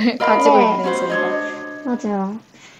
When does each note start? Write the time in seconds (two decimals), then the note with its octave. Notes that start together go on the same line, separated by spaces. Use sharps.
0.20 A#4 D#5 F5 B5
0.84 C#4 F#4 C5
1.10 D4 C#5 D#5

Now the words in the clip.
가지고 네. 있네요, 저희가. 맞아요.